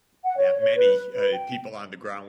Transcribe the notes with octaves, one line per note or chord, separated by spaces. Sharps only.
F#5
C#5
C#5
B4
B4
G5